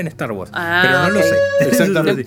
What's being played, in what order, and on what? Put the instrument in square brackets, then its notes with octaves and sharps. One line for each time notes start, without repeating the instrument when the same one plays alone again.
[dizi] C#5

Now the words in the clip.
en Star Wars. Ah, pero no lo sé. Exactamente.